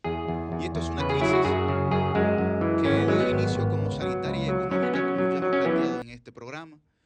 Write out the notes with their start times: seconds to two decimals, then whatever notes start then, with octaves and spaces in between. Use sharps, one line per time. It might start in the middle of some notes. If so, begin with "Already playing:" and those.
0.04 E2 G#4
0.28 E2
0.52 E2
0.75 E2
0.98 C#3 B4
1.10 G#4
1.21 F#3 E4
1.33 F#4
1.45 F#2 G#4
1.68 C#3
1.91 F#2 G#4
2.15 F#2 G#3
2.38 F#2
2.61 E3
2.85 G#1 C#4
2.97 B3
3.08 F#3 G#3
3.20 B3
3.32 G#1
3.55 G#1
3.78 C#2
4.02 F#3
4.25 C#2
4.48 F#3
4.71 F#3 C#4
4.83 B3
4.94 F#3 C#4
5.18 F#3
5.42 F#3
5.53 C#4
5.65 E3 B3